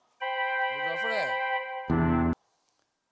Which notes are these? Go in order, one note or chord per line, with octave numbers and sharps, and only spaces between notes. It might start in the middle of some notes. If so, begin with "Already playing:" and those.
C5 G5 B5
E2 C3 D4